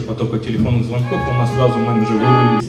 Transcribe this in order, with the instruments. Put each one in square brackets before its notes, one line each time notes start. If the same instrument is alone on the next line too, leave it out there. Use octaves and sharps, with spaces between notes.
[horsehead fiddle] C#5 G#5
G#4
D4 G#4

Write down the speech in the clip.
потока телефонных звонков, у нас сразу менеджеры вывалились,